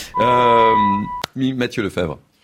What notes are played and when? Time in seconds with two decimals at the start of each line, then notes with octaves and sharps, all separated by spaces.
0.17 B5